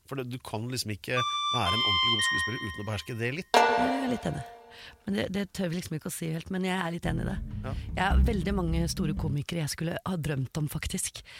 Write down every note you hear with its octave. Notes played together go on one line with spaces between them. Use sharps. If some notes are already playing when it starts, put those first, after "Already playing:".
D6
C6
A#6
A#3 D4
E1
D3
A3
G#2
D2
E3
C2
F2
E3
C2
G3
G1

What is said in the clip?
For det, du kan liksom ikke være en ordentlig god skuespiller uten å beherske det litt. Jeg er litt enig. Men det, det tør vi liksom ikke å si helt, men jeg er litt enig i det. Ja. Jeg har veldig mange store komikere jeg skulle ha drømt om, faktisk.